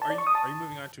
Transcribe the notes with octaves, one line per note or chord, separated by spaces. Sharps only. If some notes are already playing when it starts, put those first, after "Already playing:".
A5
D5
C#6
D#6
A5